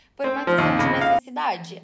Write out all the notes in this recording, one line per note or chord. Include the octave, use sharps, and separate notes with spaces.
C4
F3
D#2
C#2
F5